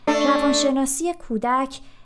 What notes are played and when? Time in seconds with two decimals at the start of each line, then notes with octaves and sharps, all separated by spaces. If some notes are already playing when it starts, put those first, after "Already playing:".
0.07 A3 D4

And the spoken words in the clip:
روانشناسی کودک